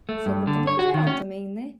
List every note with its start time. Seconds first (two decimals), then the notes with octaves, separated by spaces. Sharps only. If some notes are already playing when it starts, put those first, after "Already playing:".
0.09 A3
0.26 G2
0.47 D3
0.67 C#5
0.79 F#4
0.94 D#3
1.07 C#4